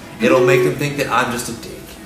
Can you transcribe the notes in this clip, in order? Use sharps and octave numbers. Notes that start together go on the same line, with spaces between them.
A3
E4
F#4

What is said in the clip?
It'll make them think that I'm just a dick.